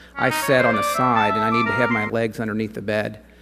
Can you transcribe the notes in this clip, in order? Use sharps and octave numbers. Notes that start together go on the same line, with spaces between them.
C#4
D#4
C#5
C5
D5
E5
A5
E5
D6
A#4
C6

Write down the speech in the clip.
I sat on the side and I needed to have my legs underneath the bed,